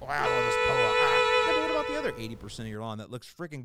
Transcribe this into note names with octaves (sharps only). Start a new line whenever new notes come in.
A4 B4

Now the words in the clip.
Oh, well, this poa. Ah, yeah, but what about the other eighty percent of your lawn that looks freaking